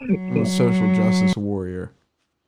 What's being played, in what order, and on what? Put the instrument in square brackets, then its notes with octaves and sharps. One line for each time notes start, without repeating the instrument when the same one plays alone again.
[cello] F#3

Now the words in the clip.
I'm a social justice warrior.